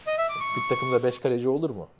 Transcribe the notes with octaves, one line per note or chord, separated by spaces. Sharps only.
D#5
E5
D6
C#6